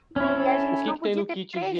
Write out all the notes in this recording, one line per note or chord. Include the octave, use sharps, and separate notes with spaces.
C#4 E4 A4 C#5